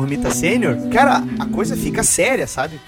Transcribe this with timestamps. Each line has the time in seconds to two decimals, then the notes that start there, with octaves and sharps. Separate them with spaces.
0.14 B3
0.32 B2
0.48 B2
0.64 D4
0.81 B3
0.98 B2
1.15 C3
1.31 D2
1.49 A3
1.64 E3
1.81 C3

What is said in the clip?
Romita Sr., cara, a coisa fica séria, sabe?